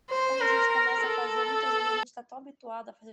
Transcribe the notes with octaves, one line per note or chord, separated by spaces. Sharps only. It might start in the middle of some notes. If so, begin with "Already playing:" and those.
C5
A#4
A4